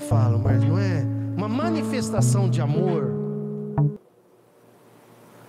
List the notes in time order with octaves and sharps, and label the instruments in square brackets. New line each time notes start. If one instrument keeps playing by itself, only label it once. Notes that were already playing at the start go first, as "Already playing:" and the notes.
Already playing: [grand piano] D4
[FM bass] A2
G#2
G#2
[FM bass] A2 [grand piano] C#4
[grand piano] A3
[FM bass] B2
C#3
[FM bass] D3 [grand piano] G#3
[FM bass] D3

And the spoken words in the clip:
falo, mas não é uma manifestação de amor